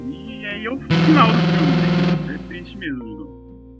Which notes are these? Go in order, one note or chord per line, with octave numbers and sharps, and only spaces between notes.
E3 F#3